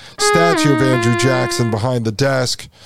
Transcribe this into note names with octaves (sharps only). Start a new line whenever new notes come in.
G#4
D#4
F4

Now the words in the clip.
statue of Andrew Jackson behind the desk.